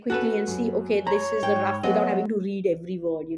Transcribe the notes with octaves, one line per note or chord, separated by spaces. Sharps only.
C#4 F#4 A4 B4 F#6 E7
F#2 F#3
C#5 A#5 B5
G#2 G5
F#3 G#3 A3 B3 D#5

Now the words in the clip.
quickly and see okay this is the rough without having to read every word you